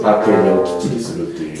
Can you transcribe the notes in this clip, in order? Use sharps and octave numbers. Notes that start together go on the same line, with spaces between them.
A2
A2
F2